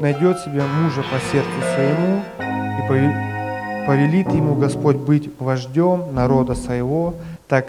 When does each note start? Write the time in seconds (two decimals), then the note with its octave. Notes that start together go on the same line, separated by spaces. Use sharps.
0.11 F5 G5 E6
0.59 G#1 B4 E6
1.03 F3 A#3 B3 A5
1.62 C5 E5
2.39 G#2 C4 F#5 A#5 A#6 D#7
4.26 B2 D3 F#3 D4 D#4
6.15 C#3 B3
6.52 F4
7.05 E3